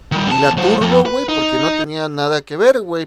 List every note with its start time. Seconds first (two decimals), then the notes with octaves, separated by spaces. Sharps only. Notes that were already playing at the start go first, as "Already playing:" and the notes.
0.12 D#3 G3
0.27 E2 A5
0.57 F#3 C5
0.81 F2
1.06 B4
1.29 D#4